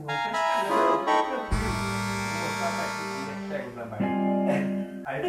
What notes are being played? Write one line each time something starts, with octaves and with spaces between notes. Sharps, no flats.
F5 G#5 A#5
E5 G#5 A#5 B5
C#4 E4 F4 G#4
D#4 A4 G5 A#5 B5 C#6
A2 G3 A3 A#3
G3 C4 F4 D5 D#5 G#5